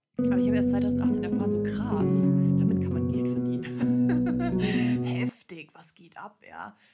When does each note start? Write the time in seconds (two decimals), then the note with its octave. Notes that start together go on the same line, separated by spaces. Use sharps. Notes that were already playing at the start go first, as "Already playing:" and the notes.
0.19 F#1 B3
0.41 F#1
0.64 F#1
0.87 F#1
1.04 B3
1.09 G#1 G#3
1.32 G#2 B3
1.40 G#3
1.55 G#1
1.77 G#1
1.92 G#3
2.00 C#3 F#3
2.23 C#3
2.45 F#1
2.69 F#1
2.91 B2
3.14 B2
3.36 B2
3.59 B2
3.82 B2 B3
4.04 B1
4.28 B1
4.50 B2 F#3
4.62 G#3
4.74 B2 B3
4.95 B2